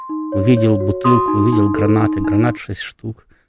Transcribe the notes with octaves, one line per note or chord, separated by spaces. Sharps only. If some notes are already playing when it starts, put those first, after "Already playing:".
Already playing: C6
D#4
C#5
C#5
F#4
F#4 C6 D#6
D#4
D#4
A4
D#4
D#4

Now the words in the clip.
увидел бутылку, увидел гранаты, гранат 6 штук.